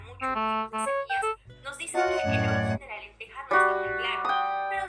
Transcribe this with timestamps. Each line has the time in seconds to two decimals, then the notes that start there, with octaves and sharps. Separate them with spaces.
0.22 C4
0.35 A3
0.73 A3
0.86 C#5
1.10 G5
1.23 A4
1.94 F4 F#4 C#5 D#5 F#5 A5
2.25 F#2 A2 D5 G#6
3.51 G3 F#4
4.25 G5 D#6